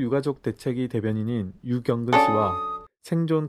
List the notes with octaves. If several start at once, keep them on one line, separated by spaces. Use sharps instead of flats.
F#3 C#4 D4 A4 D5 D#6